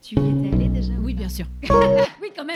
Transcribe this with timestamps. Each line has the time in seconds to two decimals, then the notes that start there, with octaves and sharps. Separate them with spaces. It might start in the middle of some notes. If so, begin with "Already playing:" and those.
0.17 C#3
0.52 B1
1.70 C2 A#4 C#5